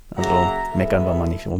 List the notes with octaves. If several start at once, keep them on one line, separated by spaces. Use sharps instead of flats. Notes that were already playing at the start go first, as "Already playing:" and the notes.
C#3 F#3 A#3 E5 F#5 A#5
F#1 E3 G#3 B3 A4 E5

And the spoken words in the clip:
Also meckern wir mal nicht rum.